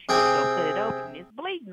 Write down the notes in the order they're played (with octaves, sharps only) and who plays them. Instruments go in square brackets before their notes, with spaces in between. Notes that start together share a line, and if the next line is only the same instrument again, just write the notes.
[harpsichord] C3 G#4 G5 G#5